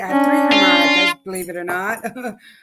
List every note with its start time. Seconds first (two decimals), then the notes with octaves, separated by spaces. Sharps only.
0.11 C#4 D4
0.53 F4